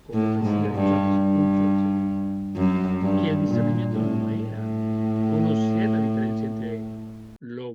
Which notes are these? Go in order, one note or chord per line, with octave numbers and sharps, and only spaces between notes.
A2
G#2
G2
G2
F#2
G2
A#2
A2
A2